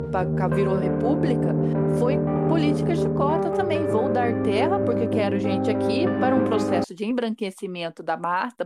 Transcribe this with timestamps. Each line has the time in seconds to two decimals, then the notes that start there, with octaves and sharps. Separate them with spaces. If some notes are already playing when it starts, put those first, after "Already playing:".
Already playing: D#2 D3 A#4
0.21 D#2
0.52 G3 C5
0.82 D3
1.13 D#2
1.43 D#2
1.75 G3
2.06 D3
2.27 G4
2.36 D#2 G#4
2.68 D#2
2.98 G3
3.28 G3 G4
3.52 G#4
3.59 G#2
3.75 D5
3.91 G#2
3.98 C5
4.22 C4 D5
4.52 G3
4.83 G#2
5.13 G#2
5.44 C4
5.75 G3
6.06 G#2 D5
6.29 C5
6.38 G#2
6.52 G#4
6.68 C4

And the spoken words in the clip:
virou república, foi políticas de cota também. Vou dar terra porque quero gente aqui para um processo de embranquecimento da massa da